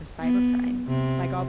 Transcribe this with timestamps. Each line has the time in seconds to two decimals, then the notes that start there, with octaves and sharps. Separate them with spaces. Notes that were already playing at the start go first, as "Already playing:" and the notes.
0.20 B3
0.88 C3